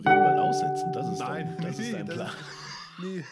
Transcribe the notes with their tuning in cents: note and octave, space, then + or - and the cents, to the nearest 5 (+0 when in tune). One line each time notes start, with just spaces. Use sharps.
D3 +0 G4 -30 F#5 +20